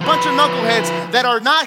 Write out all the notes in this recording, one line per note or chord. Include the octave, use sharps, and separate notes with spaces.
F3 B4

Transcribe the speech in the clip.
bunch of knuckleheads that are not